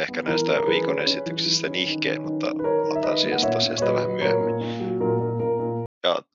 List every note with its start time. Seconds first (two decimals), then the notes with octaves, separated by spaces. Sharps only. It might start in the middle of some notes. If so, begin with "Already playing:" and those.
0.08 B3
0.28 E3 A#4
0.47 C#4
0.58 A#4
0.67 E3 G#4 B4
0.87 C#4
1.06 C#4
1.26 E3
1.46 E3
1.66 C#4
1.85 D#3
2.05 C#4
2.25 D#3
2.44 D#3
2.60 B4
2.64 D#3 A#4 C#5
2.84 D#3
2.95 E5
3.03 D#3 B4 D#5
3.23 A#3
3.32 F#5
3.43 A#2 C#5 E5
3.63 A#2
3.78 C#5
3.82 F#3 B4 D#5
4.02 F#3
4.21 A#2 A#4 C#5
4.41 A#2
4.61 A#2
4.80 F#3
5.01 A#2 A#4
5.20 A#2
5.40 A#2 A#4
5.59 A#2